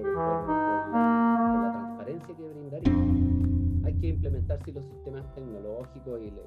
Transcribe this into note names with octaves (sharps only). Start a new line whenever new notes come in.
G4
E3
D#4
A#3
A#3
D#1 F2 C4 D4